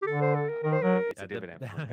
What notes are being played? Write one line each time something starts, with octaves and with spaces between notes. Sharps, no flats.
G4
D3 A4
C5
A4
A#4
D#3 A#4
C5
F#3 A#4